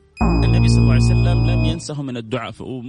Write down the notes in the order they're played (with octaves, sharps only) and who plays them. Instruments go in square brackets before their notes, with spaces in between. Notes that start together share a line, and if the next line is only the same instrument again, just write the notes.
[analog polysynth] A#1 D#7